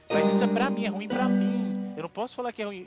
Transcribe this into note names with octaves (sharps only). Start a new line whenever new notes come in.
G3 G#3 D4 G4 A#4 D#5
G3 B3 B4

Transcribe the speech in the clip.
Mas isso é pra mim, é ruim pra mim. Eu não posso falar que é ruim.